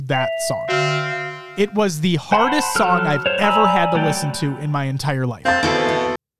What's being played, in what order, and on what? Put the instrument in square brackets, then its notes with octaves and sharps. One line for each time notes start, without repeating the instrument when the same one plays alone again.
[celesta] E5 B6 F7
[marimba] D3 F#4 [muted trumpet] C4 [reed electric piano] F5 F6
[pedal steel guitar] C5 F#5 A5 B5 C6
F#3 A4 F6
C5 C#5
D5 G#5 A#5 B5 E6
F#3 A3 D5 G5
[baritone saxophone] C4 [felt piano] F5 A6
[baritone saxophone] B2 [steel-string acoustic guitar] E4 G#4 [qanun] A4 C5 D6
[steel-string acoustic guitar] B3